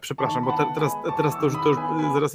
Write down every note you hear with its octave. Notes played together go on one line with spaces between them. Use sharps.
D#3 A5 C#6
B5
B3 F#5 A5
G#3 G#5 B5
E2 A5 C#6
C#6 E6
D#3
B5 D#6
B3
G#5 B5
G#5 B5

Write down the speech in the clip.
przepraszam, bo te, teraz, teraz to, to już zaraz